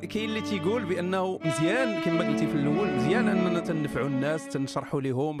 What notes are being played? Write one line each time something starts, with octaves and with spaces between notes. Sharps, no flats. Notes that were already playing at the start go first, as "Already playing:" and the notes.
Already playing: G2 D3 A3
D4
E4
E4
D2 D3 F#3 A3
F#4
E4
C#4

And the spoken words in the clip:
كاين اللي تيقول بأنه مزيان كما قلتي في الأول مزيان أننا تنفعوا الناس تنشرحوا لهم